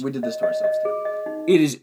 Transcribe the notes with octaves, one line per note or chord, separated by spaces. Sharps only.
D#5
D#5
D#5
G#4
D#5
D#4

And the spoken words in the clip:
We did this to ourselves too. It is.